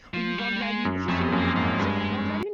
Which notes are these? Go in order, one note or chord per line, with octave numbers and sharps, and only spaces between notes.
F3
G3
G#3
F#2
F2 A3
B3
F#2 A#3
G#2 A#3
G2 G#3